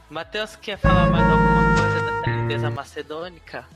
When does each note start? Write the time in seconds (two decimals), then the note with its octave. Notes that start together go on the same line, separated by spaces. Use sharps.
0.84 G#1 A2 F3 C#5
1.17 A#4
2.26 A#2